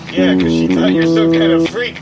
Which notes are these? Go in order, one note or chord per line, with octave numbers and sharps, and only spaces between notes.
F#2
E2
F#2
E2
F#2
E3